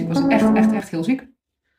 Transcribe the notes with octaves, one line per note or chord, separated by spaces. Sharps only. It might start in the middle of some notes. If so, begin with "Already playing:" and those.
Already playing: E3
C#4
A3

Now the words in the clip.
Ik was echt, echt, echt heel ziek.